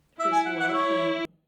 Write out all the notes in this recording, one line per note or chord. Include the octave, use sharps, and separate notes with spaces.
E4 E5
G#5
F#5
F#5
E5
C#5